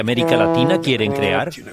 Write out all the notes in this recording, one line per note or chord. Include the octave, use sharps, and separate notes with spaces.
E3
C#3